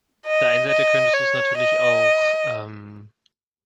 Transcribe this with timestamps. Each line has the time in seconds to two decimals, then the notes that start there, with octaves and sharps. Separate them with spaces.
0.26 D#5
0.69 D#5
1.13 C#5
1.57 D#5